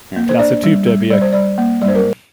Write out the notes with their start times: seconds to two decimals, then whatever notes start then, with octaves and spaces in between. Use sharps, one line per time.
0.16 A#3
0.29 C5
0.39 D4 D5
0.64 G3
0.87 G3
1.10 G3 D5
1.22 C5
1.33 G3 D5
1.58 A#3
1.81 G3 D5
1.88 C5
1.95 A#4